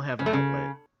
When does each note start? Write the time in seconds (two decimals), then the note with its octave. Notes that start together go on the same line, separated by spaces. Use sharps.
0.19 C#3
0.26 A3
0.33 C#3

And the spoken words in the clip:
have an outlet.